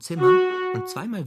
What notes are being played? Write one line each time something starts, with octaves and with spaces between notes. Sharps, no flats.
F#4